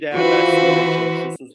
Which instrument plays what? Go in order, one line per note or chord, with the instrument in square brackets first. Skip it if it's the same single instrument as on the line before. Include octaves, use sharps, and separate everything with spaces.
[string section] E3 B4 C5 [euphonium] F4 [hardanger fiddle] F#4